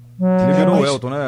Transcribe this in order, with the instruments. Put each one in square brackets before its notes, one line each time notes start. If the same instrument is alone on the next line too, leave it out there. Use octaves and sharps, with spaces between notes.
[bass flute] F#3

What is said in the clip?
Liberou é, mas, o Elton, né?